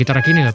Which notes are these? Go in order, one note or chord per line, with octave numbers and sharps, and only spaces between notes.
G#5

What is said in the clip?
gitarrakin edo